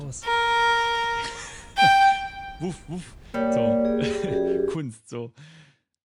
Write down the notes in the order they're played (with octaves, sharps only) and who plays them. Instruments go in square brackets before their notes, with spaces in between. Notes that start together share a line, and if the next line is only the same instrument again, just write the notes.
[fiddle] A#4
G5
[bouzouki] G3 [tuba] A#3 [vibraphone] C#5
[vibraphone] G#4 D5
[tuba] F#2 [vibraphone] G4 G#4